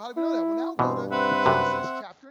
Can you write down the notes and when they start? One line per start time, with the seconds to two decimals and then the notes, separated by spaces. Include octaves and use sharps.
0.17 E4
0.79 G2 B2 E3 C4
1.11 C4 B4 E5 F#5
1.46 F#2 C3